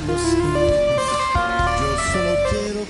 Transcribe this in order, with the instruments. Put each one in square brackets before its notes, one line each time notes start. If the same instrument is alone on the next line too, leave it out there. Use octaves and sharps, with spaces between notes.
[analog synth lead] F4
E4
F4
D5
D5
D5
C5
D5
C5
F4
F4
D5
D5
E5
D5
C5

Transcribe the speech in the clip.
los campos, yo solo quiero